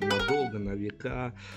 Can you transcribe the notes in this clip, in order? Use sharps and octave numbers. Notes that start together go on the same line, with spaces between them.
G4
B4
A#4
F#5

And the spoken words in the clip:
надолго, на века.